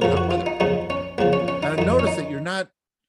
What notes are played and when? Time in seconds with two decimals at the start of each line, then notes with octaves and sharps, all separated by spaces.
0.01 F2 C#3 F3 A#4
0.17 F#4
0.31 F4
0.46 D#4
0.60 D#2 C#3 F3 D#4
0.90 C#4
1.18 C#2 C#3 F3 A#3
1.33 C#4
1.48 C#4
1.63 D#4
1.78 F2 D#3 D#4
1.99 C#4
2.07 D#4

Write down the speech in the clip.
in hot weather. Now, notice that you're not